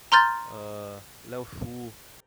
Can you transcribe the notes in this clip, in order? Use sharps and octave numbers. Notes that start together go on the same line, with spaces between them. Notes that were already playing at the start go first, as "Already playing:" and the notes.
A#5 C6 F6 G6 A6